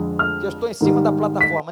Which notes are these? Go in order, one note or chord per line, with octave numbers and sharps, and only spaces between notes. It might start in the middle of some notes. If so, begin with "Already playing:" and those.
Already playing: F2 D3 G#3
F6
G#2 D#3 G3
B6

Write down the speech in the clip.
Que eu estou em cima da plataforma.